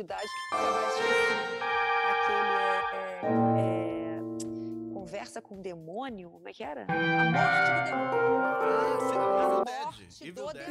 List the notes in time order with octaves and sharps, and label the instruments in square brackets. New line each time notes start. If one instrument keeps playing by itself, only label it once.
[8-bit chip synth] C6 A6
[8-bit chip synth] A4 C5 G5 [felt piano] E5 F#5 D6
[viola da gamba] A#4
[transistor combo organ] A#4 G5 G#5 D6
[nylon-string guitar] A#2 E4 A4 D#5 G5
[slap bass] E3 [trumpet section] G5
[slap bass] C3 [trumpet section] D5 F5 F#5
[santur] C4
A#4
C4
D5
A4
B4
C4
G3
F#4